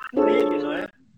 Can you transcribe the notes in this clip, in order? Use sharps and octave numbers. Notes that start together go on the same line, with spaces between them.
D4 F4 G#4 A4 C5 C#5